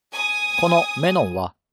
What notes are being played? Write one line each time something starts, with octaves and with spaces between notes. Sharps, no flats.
G#5 D#6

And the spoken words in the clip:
このメノンは